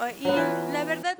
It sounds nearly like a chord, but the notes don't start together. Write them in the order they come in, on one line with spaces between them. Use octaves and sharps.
F#3 B3 F4 E3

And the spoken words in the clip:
Y la verdad...